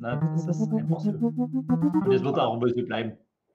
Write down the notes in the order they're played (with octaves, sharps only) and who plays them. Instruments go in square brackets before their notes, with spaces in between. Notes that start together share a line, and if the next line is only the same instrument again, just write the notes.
[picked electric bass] D3
[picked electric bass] D#3 [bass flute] E3
[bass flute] E3
F3
A3
A3
E3
G#3
A#3
B3
C4
[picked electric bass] E3 [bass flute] B3
[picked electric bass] F3 [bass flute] D4
[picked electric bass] F#3 [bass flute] D#4
[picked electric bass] G3
[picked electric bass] F#3 [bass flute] G4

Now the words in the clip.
Ne? Das ist einfach so. Und das wird auch wohl so bleiben.